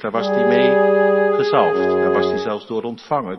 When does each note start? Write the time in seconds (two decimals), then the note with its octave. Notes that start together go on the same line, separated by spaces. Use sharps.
0.15 G3 G#4
1.73 F#2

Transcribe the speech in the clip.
Daar was hij mee gezalfd. Daar was hij zelfs door ontvangen.